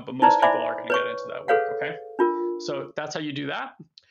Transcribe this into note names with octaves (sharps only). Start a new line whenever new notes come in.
D#4 E4 B4 C5 D5 A#5
C5 D5 E5 G#5 B5 D6
B4 C#5 C#6
G#4 A4 B4 C#5 F5 F#5
D4 F4 A#4